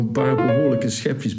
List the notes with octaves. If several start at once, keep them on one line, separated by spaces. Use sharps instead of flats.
A4
A4
F4
C#5